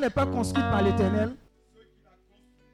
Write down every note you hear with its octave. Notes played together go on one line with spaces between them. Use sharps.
F#2
A#3